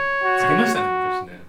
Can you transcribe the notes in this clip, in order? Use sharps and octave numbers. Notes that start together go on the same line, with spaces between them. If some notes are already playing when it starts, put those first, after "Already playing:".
Already playing: C#5
F#4
F#4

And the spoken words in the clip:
ありましたね昔ね。